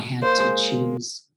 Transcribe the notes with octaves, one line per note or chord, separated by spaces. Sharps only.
A#3 C5
G#3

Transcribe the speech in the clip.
had to choose